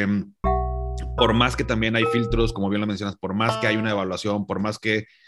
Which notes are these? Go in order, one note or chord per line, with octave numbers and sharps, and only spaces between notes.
B1 G4 E5 F#5
C5 B5 D#6
A#4 G5
D1
A3